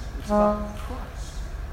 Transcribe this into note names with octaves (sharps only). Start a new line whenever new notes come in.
G#3